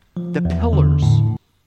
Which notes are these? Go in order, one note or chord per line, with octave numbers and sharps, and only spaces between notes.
F3
E2
D3
A2